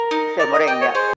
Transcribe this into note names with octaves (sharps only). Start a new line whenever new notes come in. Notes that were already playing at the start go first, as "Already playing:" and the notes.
Already playing: A#4
D#4
A#4 D5
D#5
D#5 G5
C#5
G#4 C5